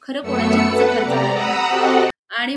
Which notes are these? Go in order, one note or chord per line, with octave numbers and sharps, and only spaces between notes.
F#2 A3 B3 E6 C#7
A4 B4 F#5
C3 G4 D5 A#5
F#5 A#5 B5 D#6 E6
C4 F#4 G4 A4 D#5 F#5